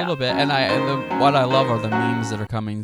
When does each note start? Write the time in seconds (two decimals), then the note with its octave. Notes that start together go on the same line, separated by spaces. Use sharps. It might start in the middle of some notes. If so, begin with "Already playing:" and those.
Already playing: C5
0.29 F#3 C#4
0.69 D#3 C5
1.11 F#3 C#4
1.51 D#3 C5
1.92 F#3 C#4 F#4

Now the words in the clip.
little bit, and I and the what I love are the memes that are coming